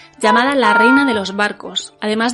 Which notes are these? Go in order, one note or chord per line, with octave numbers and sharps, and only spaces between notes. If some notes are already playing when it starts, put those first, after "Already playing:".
B4
A#4